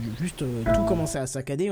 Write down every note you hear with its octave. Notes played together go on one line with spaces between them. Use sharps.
G1 G#2 A3 E4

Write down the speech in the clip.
Juste euh, tout commençait à saccader.